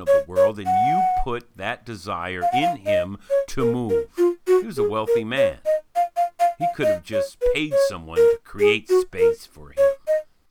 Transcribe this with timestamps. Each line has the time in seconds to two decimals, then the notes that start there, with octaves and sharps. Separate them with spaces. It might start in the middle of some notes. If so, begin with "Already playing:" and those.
0.07 C#5
0.36 C#5
0.66 F#5
2.42 F5
2.52 F#5
2.61 F5
2.86 D#5
3.30 C#5
3.60 A#4
3.90 A#4
4.18 F4
4.48 F#4
4.77 G#4
5.07 A#4
5.37 C#5
5.66 D#5
5.96 F5
6.17 F5
6.40 F5
6.61 F5
6.83 D#5
7.13 C#5
7.42 B4
7.72 C#5
8.16 A#4
8.60 G#4
8.90 F#4
9.19 A#4
9.78 C#5
10.08 D#5